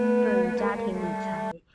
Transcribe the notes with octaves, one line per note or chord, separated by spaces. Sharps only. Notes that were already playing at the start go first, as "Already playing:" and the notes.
Already playing: A3 B3
G#3 A#3
G3 A3